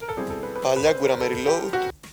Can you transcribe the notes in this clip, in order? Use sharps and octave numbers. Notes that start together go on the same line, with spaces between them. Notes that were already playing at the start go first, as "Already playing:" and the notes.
A#4
A4
B2 G3 C4 E4 G#4
A4
B4
B4
B4
C5
A#4
A4
G4
F#4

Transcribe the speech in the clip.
Παλιάγκουρα με reload